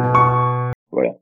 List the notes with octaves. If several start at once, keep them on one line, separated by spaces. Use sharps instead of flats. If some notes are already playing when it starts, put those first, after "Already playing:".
Already playing: B2
C#6